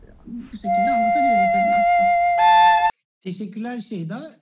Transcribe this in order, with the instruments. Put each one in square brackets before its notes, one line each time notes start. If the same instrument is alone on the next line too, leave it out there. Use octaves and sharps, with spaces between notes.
[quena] F5
[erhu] A5